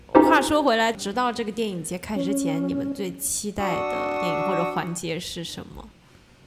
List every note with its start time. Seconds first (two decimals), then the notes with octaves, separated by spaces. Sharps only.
0.15 C#4 D#4 F4 G4 A4 C5
2.16 C#4
3.59 D4 F#4 C#6 D#6 E6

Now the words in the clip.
话说回来，直到这个电影节开始之前，你们最期待的电影或者环节是什么？